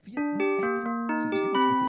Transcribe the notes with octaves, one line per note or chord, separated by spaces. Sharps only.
D4
G4
A#3
A#3
D#4
G4
C4 B5